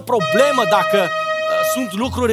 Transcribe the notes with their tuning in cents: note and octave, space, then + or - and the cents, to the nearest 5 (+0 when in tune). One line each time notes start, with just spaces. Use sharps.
D#5 +20